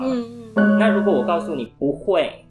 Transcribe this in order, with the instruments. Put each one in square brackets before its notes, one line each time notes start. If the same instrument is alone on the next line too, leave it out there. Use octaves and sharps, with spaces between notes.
[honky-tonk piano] G#3 C#5 F#6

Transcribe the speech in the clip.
嗯嗯嗯。那如果我告诉你不会。